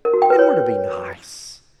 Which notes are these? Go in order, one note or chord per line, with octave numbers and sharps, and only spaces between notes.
A#4
F#4
G5
B4
C#5